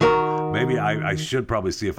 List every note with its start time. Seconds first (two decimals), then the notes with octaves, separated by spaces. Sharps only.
0.01 D#3 F#4 A#4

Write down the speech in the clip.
club. Maybe I, I, should probably see if